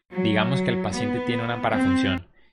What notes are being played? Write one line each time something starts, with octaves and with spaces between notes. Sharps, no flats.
F#3
B3
C4